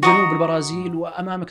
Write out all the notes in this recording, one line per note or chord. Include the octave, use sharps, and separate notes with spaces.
F#4 D#5 A#5